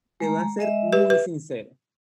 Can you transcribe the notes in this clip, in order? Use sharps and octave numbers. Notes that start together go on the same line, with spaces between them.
G#3 A3 A#5
G#3 D#5 E5
G4 B4 E5
B4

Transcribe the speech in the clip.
te voy a ser muy sincero